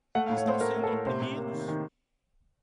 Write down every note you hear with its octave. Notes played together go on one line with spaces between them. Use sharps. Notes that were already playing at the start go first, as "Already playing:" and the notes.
A3 F#5
F5
A2
C#5
A3 C5
A3 A#4
A3
A4
A2
C3 C5
C3
A#3
D#3
D#3